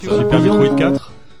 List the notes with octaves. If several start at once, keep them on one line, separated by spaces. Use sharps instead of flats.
G#3
D#4
G#3
C#3